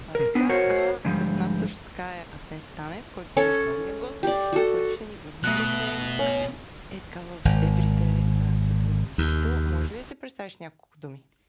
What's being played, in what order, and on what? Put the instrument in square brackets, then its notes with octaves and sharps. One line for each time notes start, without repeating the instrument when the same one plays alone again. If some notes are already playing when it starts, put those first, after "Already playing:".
[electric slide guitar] A#4
B3 D4
F#4 A#4 C5 C#5 F#5
G#2 D3 F3 G3
[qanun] C#4 A4 C#5
G4 D5
F#4 A4
[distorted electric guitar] B2 [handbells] A3 F#6
[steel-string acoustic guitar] C#4
[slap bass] G#1
D#2